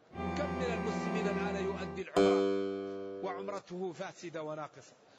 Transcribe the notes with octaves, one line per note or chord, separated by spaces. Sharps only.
E2 F3 F#3 G4
G2